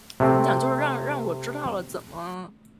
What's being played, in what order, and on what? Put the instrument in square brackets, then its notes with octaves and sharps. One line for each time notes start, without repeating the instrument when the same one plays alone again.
[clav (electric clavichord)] C3 A3 C4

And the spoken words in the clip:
怎么讲，就是让让我知道了怎么